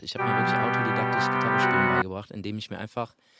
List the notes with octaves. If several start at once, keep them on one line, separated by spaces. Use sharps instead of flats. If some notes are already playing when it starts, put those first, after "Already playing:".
B2 G3 B3 G4 G5
C3 G3 B3
F#4 F#5